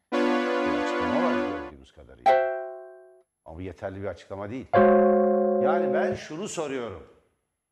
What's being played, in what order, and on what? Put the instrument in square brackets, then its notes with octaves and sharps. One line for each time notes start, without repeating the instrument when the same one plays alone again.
[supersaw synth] B3 D4 F4 B4 C#5
[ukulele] F#4 C5 E5 G5
[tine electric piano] G#3 F#4 C5 C#5 F5